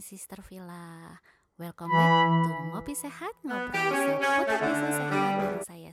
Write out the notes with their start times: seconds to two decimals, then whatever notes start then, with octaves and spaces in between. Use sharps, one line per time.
1.88 E3 B5
3.49 B3
3.73 G4
3.91 C#4
4.21 C#4
4.47 A3
4.60 D3
5.11 G3
5.37 E2